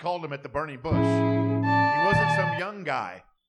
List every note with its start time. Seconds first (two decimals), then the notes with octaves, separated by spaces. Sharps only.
0.91 A2 F3 C#4 E4 G#4
1.65 D5 A5
2.12 A#2 D#3